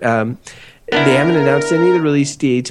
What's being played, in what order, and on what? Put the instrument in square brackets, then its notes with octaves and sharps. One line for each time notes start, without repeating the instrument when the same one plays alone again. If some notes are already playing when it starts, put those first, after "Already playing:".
[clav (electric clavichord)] B3 D4 E4 [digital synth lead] A#4